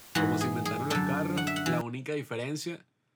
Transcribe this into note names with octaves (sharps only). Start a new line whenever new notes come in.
G#2 E3 F#4
G#4
G#4
F#2 D3 A4
F#5
E5
F#5
E3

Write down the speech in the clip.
como se inventaron los carros, la única diferencia